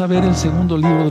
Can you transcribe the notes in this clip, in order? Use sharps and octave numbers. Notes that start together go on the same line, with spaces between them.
E1 E2 B2 D4 D#4 F5
F#4 A4 C#5 F5 G5 B5